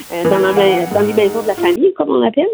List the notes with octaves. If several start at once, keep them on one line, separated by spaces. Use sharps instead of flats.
E3
F#5
G#2
F4